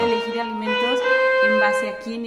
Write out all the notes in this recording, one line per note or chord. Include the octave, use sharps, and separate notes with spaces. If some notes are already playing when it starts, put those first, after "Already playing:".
Already playing: A#4
B4
C5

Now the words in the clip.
a elegir alimentos en base a quién